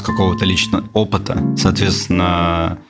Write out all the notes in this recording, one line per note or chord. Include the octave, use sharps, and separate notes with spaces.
C2 A2 A3 C6 A6
C#3 F3 G3 A3 C#4 F4
E3 C4 D4 E4 A4 D5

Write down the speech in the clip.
какого-то личного опыта. Соответственно,